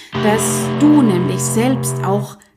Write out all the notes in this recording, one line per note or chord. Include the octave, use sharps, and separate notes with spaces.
C3 A3 G4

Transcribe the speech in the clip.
dass du nämlich selbst auch